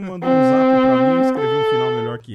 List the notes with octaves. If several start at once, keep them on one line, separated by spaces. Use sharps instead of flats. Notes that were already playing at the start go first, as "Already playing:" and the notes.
C4
A4